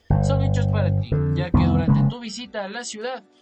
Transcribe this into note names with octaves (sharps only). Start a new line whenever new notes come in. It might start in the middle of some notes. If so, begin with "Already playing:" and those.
G1
F2 D3
C2 F2 D#3 B3
F1 C#3 G#3 A#3